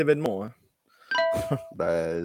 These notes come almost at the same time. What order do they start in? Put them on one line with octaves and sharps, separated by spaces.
G6 B5 E5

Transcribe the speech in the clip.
événements. hein. Bah,